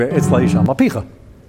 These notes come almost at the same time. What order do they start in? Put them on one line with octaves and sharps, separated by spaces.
F3 D3 G#2 F#3 F2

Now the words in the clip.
It's Laisham Apicha.